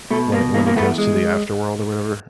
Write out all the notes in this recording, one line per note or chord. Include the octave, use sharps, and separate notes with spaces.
B2 A3
B2 A#3
E2 A#3
A#3
E2 A3 B3
G#3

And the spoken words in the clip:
when when he goes to the afterworld or whatever.